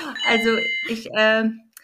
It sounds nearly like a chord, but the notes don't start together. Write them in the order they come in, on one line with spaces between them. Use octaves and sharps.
A6 F#7 C7